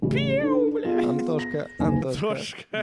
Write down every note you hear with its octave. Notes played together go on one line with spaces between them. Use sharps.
A1 C#3 G3
D4 D#4 A4 B4
B3 F4 G#4
A#6
F#1 D#2 D#4 B4 G#5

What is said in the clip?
Пиу, бля. Антошка, Антошка, Антошка.